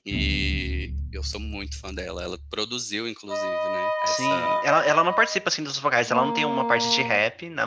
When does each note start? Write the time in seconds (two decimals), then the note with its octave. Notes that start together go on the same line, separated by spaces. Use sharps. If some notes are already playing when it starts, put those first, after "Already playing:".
0.11 D1 C#2 B3
3.29 D#5 B5
6.08 A#3